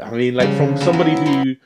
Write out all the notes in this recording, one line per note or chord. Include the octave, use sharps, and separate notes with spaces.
C#3 F3 G3
D3
E2 F3 B3
F#3 E4
B3 A#5 C6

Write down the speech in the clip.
I mean, like from somebody who,